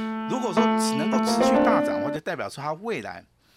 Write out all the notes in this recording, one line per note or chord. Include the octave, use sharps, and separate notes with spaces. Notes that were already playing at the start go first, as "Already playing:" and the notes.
Already playing: A3
A3
A3
A#3
C4
D4
D4